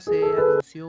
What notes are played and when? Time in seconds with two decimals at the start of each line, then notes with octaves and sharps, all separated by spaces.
0.07 G#4
0.22 A4
0.38 B4